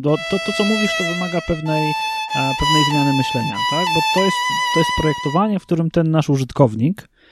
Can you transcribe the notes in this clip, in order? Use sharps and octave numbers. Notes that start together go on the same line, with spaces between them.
E5
A5
A5
B5
A5
B5
A5
B5